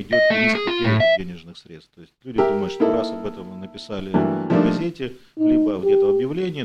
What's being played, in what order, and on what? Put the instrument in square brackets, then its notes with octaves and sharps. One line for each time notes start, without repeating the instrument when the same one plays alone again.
[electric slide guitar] D#5
A3
G#4
F4
A2
E5
[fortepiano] G4 A#4 E5
A#3 D#4 E4 A4
G2 E3 F#3 A3 A#3
F3 G3 A3 A#3 D4 D#4
[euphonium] D#4
G4